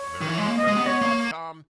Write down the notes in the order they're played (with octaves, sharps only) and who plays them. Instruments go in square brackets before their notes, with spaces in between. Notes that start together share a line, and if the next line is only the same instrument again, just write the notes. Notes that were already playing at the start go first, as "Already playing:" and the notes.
Already playing: [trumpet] C#5
[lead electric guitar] D#3
E3
G#3
A#3
[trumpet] D#5
[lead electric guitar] G#3
B3
[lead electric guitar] B3 [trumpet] C#5
[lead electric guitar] A#3